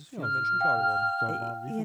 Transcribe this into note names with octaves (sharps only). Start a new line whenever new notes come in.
F6
F5 G5